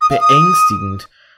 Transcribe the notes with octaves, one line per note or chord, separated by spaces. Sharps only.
D#6
F5
D#6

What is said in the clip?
beängstigend,